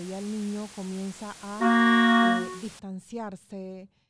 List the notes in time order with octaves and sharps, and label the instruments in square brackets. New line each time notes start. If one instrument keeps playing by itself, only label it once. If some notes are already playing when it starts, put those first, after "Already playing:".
[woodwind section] A#3 [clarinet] F#4